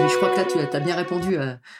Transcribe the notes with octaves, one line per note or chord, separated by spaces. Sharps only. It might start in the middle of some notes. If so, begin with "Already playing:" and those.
Already playing: F#4 B4
F#4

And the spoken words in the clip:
Mais je crois que là, tu as, as bien répondu à,